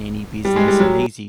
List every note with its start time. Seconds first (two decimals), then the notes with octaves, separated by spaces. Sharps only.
0.45 G3
0.56 G#3
0.68 G3
0.80 F#3